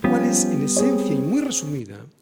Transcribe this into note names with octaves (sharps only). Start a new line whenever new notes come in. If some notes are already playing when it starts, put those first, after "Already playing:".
F3 G3 B3 C#4 G4
C4 G#4 C#5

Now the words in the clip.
cuál es, en esencia y muy resumida,